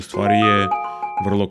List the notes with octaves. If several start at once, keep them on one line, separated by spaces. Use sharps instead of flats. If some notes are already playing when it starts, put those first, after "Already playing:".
F#4
F5
D#6
A4
G#5
C6
G#5
G#5